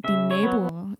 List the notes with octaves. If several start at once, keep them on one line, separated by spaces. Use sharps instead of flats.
C#3 E5
C#5
F#3 B3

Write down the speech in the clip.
dine naboer,